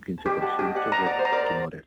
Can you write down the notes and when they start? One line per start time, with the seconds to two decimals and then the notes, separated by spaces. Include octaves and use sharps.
0.18 A5
0.25 G4 D#5 G5
0.42 F#5 A5
0.59 G4 D#5 G5
0.75 D5 F#5
0.92 D#5 A#5
1.06 D5
1.19 C5
1.25 A#5
1.32 A#4 D5